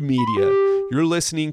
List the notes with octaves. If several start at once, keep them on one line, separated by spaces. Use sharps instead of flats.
B5
C6
G4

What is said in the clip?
media. You're listening